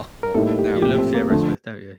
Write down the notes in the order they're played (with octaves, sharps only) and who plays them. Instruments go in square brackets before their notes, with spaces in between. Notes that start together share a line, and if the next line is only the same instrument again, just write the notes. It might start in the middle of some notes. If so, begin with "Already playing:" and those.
[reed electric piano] A#4
[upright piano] A2 G3 A#3 D#4 [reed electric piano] A4
[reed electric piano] G4
[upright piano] A#1 A2 F3 [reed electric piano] G4
[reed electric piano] C4
A#3
[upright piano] D3 F3 [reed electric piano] A3